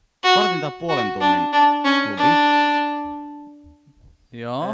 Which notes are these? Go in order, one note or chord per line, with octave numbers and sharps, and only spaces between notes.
F#4
F#4
D4
D4
C#4
D4